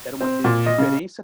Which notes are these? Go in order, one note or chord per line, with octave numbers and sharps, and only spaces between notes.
C4
A#2
D#5
C#3